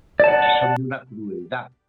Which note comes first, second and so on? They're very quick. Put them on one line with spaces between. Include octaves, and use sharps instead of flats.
D5 A5 F#5